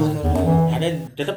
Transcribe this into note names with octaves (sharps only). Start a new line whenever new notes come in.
E2
F#2
E3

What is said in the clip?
Sorry. ada tetap